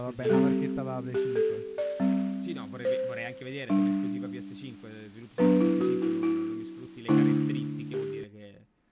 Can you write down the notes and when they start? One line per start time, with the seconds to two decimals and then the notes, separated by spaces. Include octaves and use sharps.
0.25 A4
0.29 G3 C4 G4
1.14 G4
1.36 A4
1.78 D5
2.00 G3 C4
2.85 C5
3.70 G3 D4
5.38 F#3 B3 D4 B4
5.61 E4
5.81 F#4
6.02 E4
6.23 E4
7.09 D3 A3 D4 E4
7.94 G4